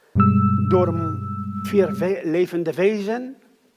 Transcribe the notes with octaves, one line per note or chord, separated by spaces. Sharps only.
G2 B2 G3 G#3 E6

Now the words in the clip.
Door vier levende wezen.